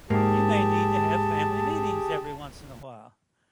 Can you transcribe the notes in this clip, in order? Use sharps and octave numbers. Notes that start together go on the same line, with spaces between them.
G#2 A#3 G4 G#4 A5